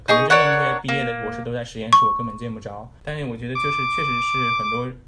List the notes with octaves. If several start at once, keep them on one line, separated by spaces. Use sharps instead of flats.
D#4 G#4 C#6
D4 A#4 C#5 F#5
A#3
C#6
D6